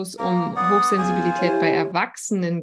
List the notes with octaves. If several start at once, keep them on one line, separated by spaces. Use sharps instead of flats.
A#3 A#5
B3 D5 F#5 D#6
E2 C#3 F4 C5 G#5
E4 G4 C#5